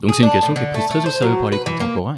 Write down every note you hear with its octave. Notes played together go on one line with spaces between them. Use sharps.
G#4
D4
A2
D3
A3
A3
C5
F#3
B4
E3
A#3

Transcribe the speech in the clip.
Donc c'est une question qui est prise très au sérieux par les contemporains.